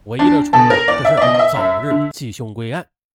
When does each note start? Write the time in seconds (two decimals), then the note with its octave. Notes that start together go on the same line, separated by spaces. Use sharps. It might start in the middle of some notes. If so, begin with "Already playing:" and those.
0.19 E2 D4
0.53 B2 A4
0.70 A#4
0.87 E2 D5
1.05 E5
1.17 D5
1.22 B2 D#5
1.34 D#5
1.39 E5
1.56 F#2
1.90 D3